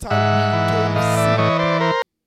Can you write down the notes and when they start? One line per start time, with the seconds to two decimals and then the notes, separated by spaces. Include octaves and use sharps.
0.10 G#2 E5 F#5
0.53 E3
0.96 A2 D#5 F5
1.17 D5 E5
1.38 E3 C#5 D#5
1.59 C5 D5
1.80 A#4 C5